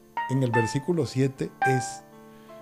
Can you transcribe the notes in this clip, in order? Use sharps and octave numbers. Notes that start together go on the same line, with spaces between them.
A#5
A5
G5